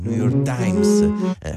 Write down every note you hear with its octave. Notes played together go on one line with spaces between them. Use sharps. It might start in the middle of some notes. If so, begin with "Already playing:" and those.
A#2
B2
C#3
F#3
G#3
F#3